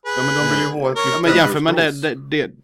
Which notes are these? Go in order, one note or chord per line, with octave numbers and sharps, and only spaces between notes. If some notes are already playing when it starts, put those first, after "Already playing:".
G#4 B4
A#4 C#5
B4 D#5